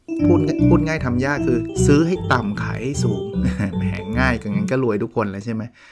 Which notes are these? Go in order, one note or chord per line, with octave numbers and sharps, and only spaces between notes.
E4
G1 G2 E3 D4
F#4
E4
B1 B2 F#3 D4
G1 F#2 C#3
A1 A2 E3 E4
G4
C#2 B2 F#3 F#4
G4
G4
G1 G2 E3 A4
G4
A4
A1 A2 E3
E2 B2 F#3 G4
A4
G4
D2 D3 F#3 B4
A1 G2 F#3 A4
A4
A4
D2 D3 F#3
C#3 F#3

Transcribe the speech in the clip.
พูดพูดง่ายทำยากคือ ซื้อให้ต่ำขายให้สูงแหงง่ายกันงั้นก็รวยทุกคนแล้วใช่ไหม